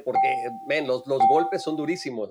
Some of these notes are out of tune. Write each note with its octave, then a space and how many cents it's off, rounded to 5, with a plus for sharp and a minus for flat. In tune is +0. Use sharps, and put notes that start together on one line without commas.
G5 -10
G5 -5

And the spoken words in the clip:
Porque, ven, los, los golpes son durísimos.